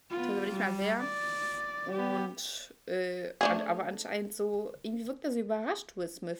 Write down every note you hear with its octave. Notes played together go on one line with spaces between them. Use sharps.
B3 F4
G3
D5
B3 G4
A3 D4 G#4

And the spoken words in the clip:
ich weiß aber nicht mal wer. Und, äh, aber anscheinend so, irgendwie wirkt er so überrascht, Will Smith.